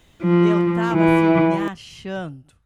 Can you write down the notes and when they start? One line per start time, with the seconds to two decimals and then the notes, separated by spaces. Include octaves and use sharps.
0.23 F3
0.91 E3